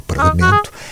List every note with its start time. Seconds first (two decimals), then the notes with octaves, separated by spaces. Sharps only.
0.18 C#4
0.22 D#4
0.42 F#4
0.52 G#4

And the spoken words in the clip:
Parlamento,